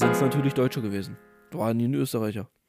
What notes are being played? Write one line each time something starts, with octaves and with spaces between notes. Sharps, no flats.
F3 G#3 B3 G#4 F5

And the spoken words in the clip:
sind es natürlich Deutsche gewesen. Waren nie ein Österreicher.